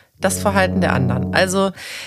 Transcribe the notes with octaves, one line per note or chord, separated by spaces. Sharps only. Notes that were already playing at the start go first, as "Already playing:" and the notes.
F#2 D3